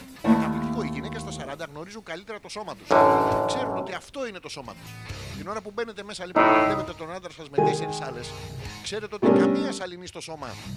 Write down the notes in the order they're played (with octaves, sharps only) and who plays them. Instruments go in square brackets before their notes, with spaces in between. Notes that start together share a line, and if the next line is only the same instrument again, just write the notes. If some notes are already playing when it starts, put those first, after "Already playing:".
[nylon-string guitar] D#2 A3 A#3 E4 D#5 A5
[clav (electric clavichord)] A1 F#2 D3
[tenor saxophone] A2 [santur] D#4 D#5
[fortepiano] D#3 G#3 G#5
G3 A3 B3 C#4 D4 A#4